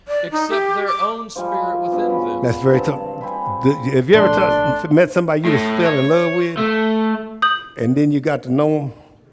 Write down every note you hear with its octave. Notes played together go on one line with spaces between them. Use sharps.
D5
D#4
G4
D6
F3 G3 G#3 G#5
G2 B2 B3
C#3
G2 C4 F5 A5
G3 C4 G#5 B5
A#1 A3 D4 D5 C6
A2
C#5
A3
D#6 G6 F#7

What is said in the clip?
except their own spirit within them? That's very tough. Have you ever t- met somebody you just fell in love with and then you got to know them?